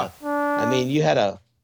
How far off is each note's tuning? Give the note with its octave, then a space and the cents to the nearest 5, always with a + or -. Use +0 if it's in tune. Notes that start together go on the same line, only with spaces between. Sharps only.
D4 -20